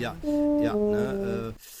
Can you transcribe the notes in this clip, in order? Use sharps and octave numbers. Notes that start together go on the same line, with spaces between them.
D4
G#3
G3